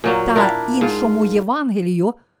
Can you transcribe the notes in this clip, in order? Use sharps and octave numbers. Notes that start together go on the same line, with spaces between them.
A#2 F#3 A#3
D4 E4 A#4
G#2 F4